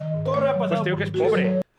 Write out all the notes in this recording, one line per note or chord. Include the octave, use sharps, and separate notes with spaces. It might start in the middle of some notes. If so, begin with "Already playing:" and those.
Already playing: D#3 D#5
G#2
B4
A3 C#5
F#3
D#3
G#2
A3 F#4
A4
F#3 B4
C#5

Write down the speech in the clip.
Thor ha pasado Pues te digo por que es pobre.